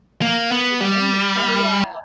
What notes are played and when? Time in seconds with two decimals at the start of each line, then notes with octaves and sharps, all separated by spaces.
0.22 A#3
0.51 B3
0.81 G3